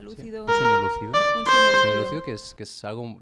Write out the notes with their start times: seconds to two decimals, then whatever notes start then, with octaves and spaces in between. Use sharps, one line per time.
0.49 A#4
1.14 D5
1.47 C5